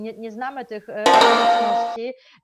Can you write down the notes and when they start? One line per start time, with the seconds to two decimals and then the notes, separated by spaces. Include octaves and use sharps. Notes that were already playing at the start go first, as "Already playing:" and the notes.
1.06 F3
1.13 C3
1.21 A#3